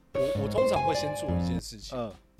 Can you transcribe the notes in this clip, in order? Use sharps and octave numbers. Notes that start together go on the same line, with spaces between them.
C#5
G#2
C5
G#5
D5
F2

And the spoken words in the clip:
我我通常会先做一件事情，嗯